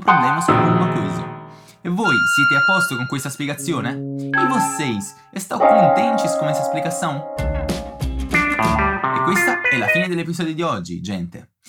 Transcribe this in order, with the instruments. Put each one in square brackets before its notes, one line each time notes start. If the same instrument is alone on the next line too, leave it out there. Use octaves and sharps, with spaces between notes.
[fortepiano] F#5 G5 A5 C6 D#6 F#6
A#1 B2 D#3 G#3 E6
[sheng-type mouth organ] F6
[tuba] C#3
[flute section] G5 A5 [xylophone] E6 G#6
[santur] C4 C#4 D#4 F5
[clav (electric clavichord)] D4
A2
G3
C3
F4
B4
D#5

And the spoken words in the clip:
problemas com alguma coisa. E voi siete a posto con questa spiegazione? E vocês, estão contentes com essa explicação? E questa è la fine dell'episodio di oggi, gente.